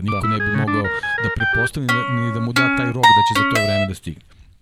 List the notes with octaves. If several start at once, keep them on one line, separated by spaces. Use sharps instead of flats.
D6
E4
G#4
C#3
D4
A#4
G#5
A#4
G5
G4
C#4
C#4
A#5
C#4
E5